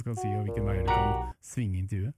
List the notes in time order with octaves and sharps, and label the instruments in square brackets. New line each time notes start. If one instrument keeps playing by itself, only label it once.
[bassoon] F#4
[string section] B1 [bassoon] A#2
[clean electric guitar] F#4 G4 F#5 [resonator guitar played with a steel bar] A#5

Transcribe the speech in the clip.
skal si og hvilken vei du kan svinge intervjuet.